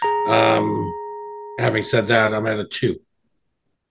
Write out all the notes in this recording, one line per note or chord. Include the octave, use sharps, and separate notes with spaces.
G#4 A#5